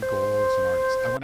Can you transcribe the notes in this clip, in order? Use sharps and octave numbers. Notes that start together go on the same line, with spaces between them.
C5